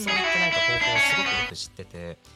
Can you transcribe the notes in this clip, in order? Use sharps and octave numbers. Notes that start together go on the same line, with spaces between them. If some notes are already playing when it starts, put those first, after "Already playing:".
G#4
F#4
E4
E4
D4
C#4
C#4
B3